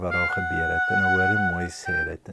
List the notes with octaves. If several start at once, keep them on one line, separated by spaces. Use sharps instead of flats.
F5
F#5
G5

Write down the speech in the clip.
wat daar gebeur het en hoor hoe mooi sê dit